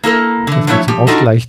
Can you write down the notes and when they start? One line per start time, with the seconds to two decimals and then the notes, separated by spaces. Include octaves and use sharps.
0.03 A#3 E4 A4 A#4
0.47 D3 E3
0.67 F3 F#3 A3 E4 C#5
0.88 F3 G4
1.07 D4 D#4 F4 F#4 A4 D#5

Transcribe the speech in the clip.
jetzt mal zum Ausgleich